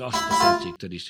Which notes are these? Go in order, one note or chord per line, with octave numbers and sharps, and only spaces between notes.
E4
E4
F4